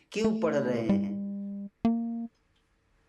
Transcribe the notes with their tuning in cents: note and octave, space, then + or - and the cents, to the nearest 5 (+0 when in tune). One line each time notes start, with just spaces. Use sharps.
A3 +5
G3 +35
A#3 -10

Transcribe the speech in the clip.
क्यों पढ़ रहे हैं?